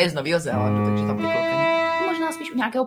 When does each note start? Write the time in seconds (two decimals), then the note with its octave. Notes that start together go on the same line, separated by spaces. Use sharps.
0.51 G#2
1.20 E4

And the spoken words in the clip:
je z Nového Zélandu, takže tam ty klokani. Možná spíš u nějakého